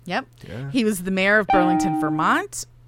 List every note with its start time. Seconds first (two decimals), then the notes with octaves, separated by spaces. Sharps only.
1.50 D#4 G5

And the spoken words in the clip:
Yep. Yeah. He was the mayor of Burlington, Vermont,